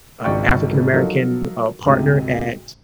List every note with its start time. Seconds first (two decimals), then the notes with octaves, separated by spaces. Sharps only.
0.24 G#1 C#2 D5 G5 C#6
0.94 F3 F#3 D#4 F4 A4 A#4
1.85 D2 G#2 C3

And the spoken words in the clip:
an African American uh, partner at